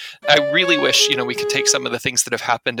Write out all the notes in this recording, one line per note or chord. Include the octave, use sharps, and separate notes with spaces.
D5
C#5
G#4
G#4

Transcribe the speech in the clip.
I really wish, you know, we could take some of the things that have happened